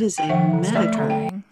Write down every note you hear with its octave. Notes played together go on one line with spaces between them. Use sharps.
G5
F3 E5 F#5
D3
A3 D5 E5
D3
G5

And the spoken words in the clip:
is a medical